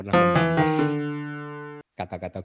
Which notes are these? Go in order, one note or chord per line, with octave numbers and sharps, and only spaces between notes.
F3
E3
D#3
D3